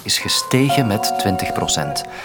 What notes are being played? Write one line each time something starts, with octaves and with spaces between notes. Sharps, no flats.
B4 C5
F#3 A#3 B3 F5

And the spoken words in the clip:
is gestegen met 20 procent.